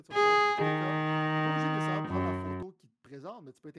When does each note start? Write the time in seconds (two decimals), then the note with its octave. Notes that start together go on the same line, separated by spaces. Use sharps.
0.13 G#4
0.63 D#3
2.08 F#2